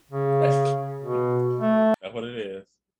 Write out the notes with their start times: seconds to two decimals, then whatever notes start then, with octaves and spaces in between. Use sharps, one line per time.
0.11 C#3
1.01 B2
1.60 A3